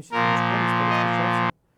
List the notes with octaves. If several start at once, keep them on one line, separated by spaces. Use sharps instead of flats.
A#2 F3 A#4
D#5